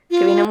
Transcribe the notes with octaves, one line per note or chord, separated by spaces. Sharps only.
F4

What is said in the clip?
que viene un